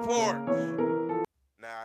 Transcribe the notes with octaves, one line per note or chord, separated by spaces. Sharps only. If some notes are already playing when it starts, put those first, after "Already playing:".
Already playing: A#3 A#4
C#3
E3 C#5
E3 A#4
F3 A4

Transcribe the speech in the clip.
porch." Now